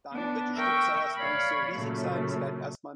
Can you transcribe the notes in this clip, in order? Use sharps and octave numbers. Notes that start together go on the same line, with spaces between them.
B3 D4
A#4 E5 G5 C#6
C#5 D5 F5 B5
F#2 A#2 C#3 A3